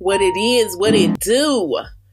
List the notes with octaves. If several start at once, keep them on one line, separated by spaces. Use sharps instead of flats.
A#5
G2 E3 F3 G#3 C4